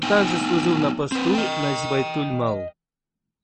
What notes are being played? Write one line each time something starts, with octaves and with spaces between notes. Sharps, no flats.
B3 D#4 G5 G#5
C4 B4
D#5 G5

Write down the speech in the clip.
также служил на посту на Зибайтуль-Мал.